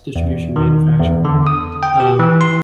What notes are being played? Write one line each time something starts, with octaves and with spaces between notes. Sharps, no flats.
E2
D#3
E2
D3
D#6
G5
G4
E3
C6